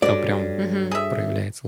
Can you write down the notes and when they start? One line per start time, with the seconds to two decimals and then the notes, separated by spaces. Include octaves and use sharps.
0.02 G2 F#4 A4 C#5 D5
0.91 G#4 E5